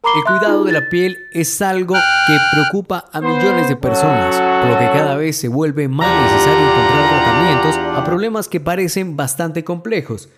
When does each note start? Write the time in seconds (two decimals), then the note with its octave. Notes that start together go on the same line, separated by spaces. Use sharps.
0.04 A#4 A#5 B5 D6 C7 G7
0.26 E5 C6 F#6
0.45 D#4 F4 G#4
0.71 A6
1.94 G5 F6 F#6
3.22 B3 C5
3.84 F#3 C#4 F#4 A4
6.01 E2 G3 D4 F4 G4 F#5 A#5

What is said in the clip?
El cuidado de la piel es algo que preocupa a millones de personas, por lo que cada vez se vuelve más necesario encontrar tratamientos a problemas que parecen bastante complejos.